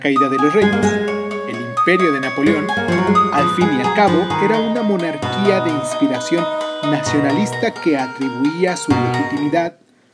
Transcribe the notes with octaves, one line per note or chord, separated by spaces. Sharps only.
D#6
G#5
G#3 G#5
A#3
G#3 G#5
C#5
C#5
C#5
D#6
C#5
C#5
G#3 C#5
G#5
A#3
F3 C#5
F#3
G#3
D#6
F3 B4
G#3 G#4
F#3 G#4
F3 B4
D#3 G#4
D#4
D#4
D#4
B2 B4
D#4
D#4
D#4
B4
D#4
B4
D#4
B2 A#5
A#4
A#5
A#4
A#4
A#4
A#4
A#4
B2 A#4
A#5
A#4